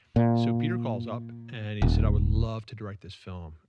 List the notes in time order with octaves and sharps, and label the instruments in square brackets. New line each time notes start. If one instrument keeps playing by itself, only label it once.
[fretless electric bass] A#2
D#1